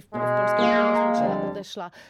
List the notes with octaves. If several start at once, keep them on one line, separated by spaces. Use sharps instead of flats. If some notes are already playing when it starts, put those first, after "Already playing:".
B2 G#3
A#3 G#4 F5
F2 D3 G3